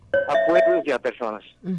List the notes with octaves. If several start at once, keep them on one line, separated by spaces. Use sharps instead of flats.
C#5
E5
E5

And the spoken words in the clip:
pueblos y a personas.